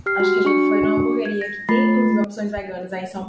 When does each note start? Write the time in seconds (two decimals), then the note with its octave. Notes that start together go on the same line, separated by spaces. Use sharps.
0.06 G4 F6 C7
0.20 F#4
0.45 D4 F#4 C#6 C#7
1.25 G#6
1.41 A#6
1.69 A3 F4 B5 A6 C7